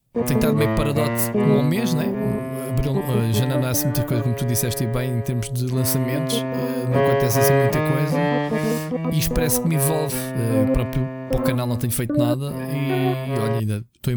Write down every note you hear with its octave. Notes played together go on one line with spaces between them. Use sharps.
B2 A#3
A3
A2
A#2
B2 G#3
B2
G3
C3 G#3
D3 G3
G#3
D3 G#3
D4
D3 D4
C#3
C3
D4
A#3
B3
C#3
C#3
D#3
D3 C4
B3
D#3 A3
A3
A#3
E3 B3
B3
B2 B3
C#3
C3
C4
B2 C4
D4
C3
F#4
C#3